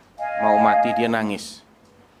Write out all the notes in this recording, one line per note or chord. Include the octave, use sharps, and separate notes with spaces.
D#5 F5 G#5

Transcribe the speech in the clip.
mau mati dia nangis.